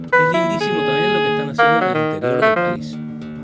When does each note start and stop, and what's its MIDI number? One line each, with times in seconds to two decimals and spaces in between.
0.12 0.33 71
0.34 0.57 64
0.60 1.45 68
1.58 1.80 58
1.81 1.93 54
1.94 2.15 51
2.22 2.38 47
2.42 2.53 57
2.56 2.72 53